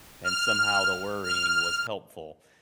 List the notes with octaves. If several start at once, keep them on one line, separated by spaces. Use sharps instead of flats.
F6
F6